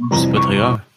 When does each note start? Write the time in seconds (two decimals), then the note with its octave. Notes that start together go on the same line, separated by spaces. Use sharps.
0.11 F2 C3 E3 G3 A#5
0.36 C#6